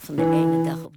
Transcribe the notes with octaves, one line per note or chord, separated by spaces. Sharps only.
E3